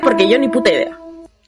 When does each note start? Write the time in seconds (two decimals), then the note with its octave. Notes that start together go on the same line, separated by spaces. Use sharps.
0.03 E4